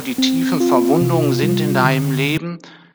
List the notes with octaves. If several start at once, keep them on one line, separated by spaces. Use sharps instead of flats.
C4
F4
C3
G3
D3